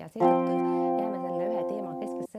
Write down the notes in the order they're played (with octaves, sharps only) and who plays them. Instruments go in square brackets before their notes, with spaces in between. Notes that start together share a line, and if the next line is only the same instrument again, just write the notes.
[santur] F3 C4 G5